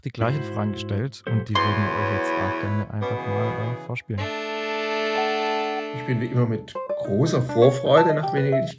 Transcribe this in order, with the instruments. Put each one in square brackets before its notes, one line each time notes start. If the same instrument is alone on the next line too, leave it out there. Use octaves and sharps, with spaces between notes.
[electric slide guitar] G#2 E4 F#4 G#4 C5
A#2 F#3 G4 A4 C5
[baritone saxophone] E2 [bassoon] F#3 [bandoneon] E4 B4 C#5 [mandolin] C6
[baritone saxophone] B2 [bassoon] B3 [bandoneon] C#4 D6
[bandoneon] C#3 E3 G#4
[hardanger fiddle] A3 D4
[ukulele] C5
D5
D#4
D#4
D4
C#5
D#4
A5
D#5
G4
B4
E5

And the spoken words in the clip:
die gleichen Fragen gestellt und die würden wir euch jetzt auch gerne einfach mal äh, vorspielen. Ich bin wie immer mit großer Vorfreude nach Venedig